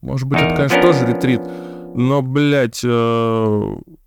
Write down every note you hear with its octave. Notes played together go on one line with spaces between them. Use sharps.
E2 D#4 A#4
F3 B3 C#4 D4 A#4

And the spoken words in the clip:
может быть, это, конечно, тоже ретрит, но, блядь,